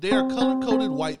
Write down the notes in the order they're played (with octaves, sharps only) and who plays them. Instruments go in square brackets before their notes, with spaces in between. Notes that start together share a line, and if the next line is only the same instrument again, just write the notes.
[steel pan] C4
C4
C4